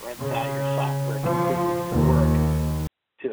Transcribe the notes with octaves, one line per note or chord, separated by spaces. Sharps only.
C#3
F3
D#2